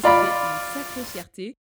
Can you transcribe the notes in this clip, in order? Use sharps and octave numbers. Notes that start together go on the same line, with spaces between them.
F4 D5 B5 D6